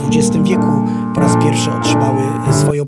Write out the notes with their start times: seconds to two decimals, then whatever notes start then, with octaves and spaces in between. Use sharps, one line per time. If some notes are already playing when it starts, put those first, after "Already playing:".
Already playing: A#2 A3 D4
0.09 G3 A#3
0.30 G3
0.52 A#2 A3 D4
1.17 A#2 F3 A3 D4
1.81 A#2 A3 D4
2.47 A2 D3 G3